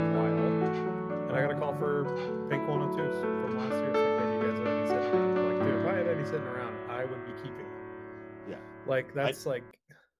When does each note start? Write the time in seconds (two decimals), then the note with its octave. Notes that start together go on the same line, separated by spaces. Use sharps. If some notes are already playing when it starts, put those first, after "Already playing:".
Already playing: E3 A3 D4
0.14 A4
0.37 A3
0.61 F#4
0.86 F#3
1.10 D4
1.32 D3
1.57 F#4
1.80 F#3
2.05 B4
2.27 A3
2.52 E4
2.75 F#3
2.98 B4
3.23 A3
3.47 A3
3.70 D4
3.94 A4
4.18 A3
4.41 A3
4.66 D4
4.90 F#4
5.13 F#3
5.36 D4
5.60 A2